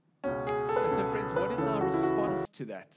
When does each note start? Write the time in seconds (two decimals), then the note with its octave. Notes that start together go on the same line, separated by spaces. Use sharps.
0.24 C#2 B2 C#4
0.47 G#4
0.69 A4
0.76 B4
0.84 A4
0.91 C#2 B2
1.13 A4
1.36 B4
1.58 C#2 C#3 E3 A4
1.81 F#4
1.94 E4
2.03 F#4
2.26 C#3 E3